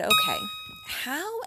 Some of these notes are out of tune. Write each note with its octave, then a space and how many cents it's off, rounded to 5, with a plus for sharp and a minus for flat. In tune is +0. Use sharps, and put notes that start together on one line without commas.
D#6 +20